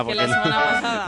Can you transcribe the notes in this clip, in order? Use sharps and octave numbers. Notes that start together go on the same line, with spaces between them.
E5
F#5
E5
A4 D5 F#5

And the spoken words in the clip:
Que Porque la semana pasada.